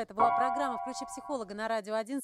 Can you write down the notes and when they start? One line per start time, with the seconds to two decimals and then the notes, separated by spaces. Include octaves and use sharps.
0.20 F5 G5 B5 C#6